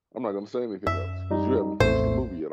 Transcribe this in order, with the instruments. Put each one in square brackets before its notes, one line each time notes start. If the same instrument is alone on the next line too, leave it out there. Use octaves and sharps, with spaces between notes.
[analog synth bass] F#2 [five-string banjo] E5
[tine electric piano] G3 D#4
[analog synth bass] A#1 [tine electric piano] E2 A3 [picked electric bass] A2 C4 [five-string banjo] C5